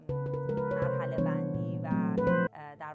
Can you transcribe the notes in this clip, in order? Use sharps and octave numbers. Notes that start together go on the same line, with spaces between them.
C#3 B4
B4
A#4
F3 G#3 A#4
B4
C#5
C3 C5
E3 G3 B3 D4 C#5
A#2
F#3 A3 C4
B4
F3 C5